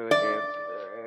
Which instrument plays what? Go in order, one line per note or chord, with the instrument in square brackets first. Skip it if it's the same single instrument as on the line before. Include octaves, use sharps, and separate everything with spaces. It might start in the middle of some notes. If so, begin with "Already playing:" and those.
[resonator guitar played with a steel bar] D5